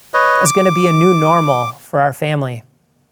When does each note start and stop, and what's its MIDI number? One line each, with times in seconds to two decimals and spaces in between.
0.14 0.44 71
0.14 0.44 73
0.14 0.44 75
0.45 1.70 86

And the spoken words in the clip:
It's going to be a new normal for our family.